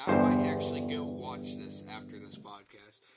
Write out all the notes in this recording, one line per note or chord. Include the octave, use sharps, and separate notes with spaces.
G1 E2 G2 C5